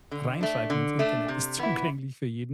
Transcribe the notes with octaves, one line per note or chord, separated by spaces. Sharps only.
D3
A3 D4
D3
A3 D4
C3
E3 B3 E4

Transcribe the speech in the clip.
Reinschreiben ins Internet ist zugänglich für jeden.